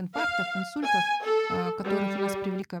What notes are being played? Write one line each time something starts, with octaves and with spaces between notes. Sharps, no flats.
F5
G#5
A4
G3